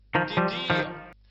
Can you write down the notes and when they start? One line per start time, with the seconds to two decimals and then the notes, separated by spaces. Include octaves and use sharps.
0.15 D#3 F3
0.37 F3 G3
0.70 D#3 F3